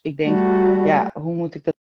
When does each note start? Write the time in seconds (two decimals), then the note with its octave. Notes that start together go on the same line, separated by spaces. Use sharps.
0.23 G3 A3 F#4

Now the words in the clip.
Ik denk, ja, hoe moet ik dat